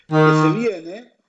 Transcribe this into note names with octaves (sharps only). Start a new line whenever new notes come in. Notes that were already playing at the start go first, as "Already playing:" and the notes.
D#3